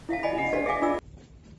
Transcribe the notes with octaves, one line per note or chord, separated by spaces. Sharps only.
E4 E5 F5 A5
D5 D#5 G#5 B5
F#5
D4 F#4 B4 D5 A5
G#4 E5 F5 G#5 D6
D4 F4 D5 E6